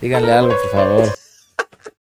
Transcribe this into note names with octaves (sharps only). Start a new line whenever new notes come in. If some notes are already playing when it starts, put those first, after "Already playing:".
A4
A#4
B4
C5
B4 C#5
C5 D5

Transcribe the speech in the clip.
Díganle algo, por favor.